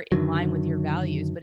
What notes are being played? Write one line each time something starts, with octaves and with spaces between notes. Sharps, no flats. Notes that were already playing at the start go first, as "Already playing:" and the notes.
F#2 D3 D#3 F#3